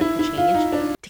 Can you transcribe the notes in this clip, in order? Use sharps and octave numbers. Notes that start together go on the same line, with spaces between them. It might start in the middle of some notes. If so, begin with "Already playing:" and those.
E4
E4
F4
D#4
D4